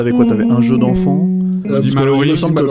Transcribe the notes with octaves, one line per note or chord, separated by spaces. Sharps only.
B3
A#3
G#3
A#3
G#3
F#3
G#3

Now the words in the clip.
t'avais quoi? T'avais un jeu d'enfant? Euh, Bloody Mallory.